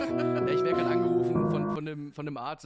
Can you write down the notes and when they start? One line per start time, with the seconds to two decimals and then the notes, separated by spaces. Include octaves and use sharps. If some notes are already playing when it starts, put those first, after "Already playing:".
Already playing: E4
0.10 B2
0.41 F#3
0.72 B2 F4
1.03 B2
1.35 G#1